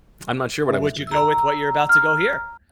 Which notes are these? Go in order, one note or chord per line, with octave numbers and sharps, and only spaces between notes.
E5
A#5 E6
F6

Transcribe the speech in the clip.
I'm not sure what Or I was would you go do. with what you're about to go here?